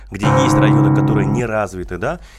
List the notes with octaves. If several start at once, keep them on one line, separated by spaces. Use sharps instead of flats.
G#1 C#2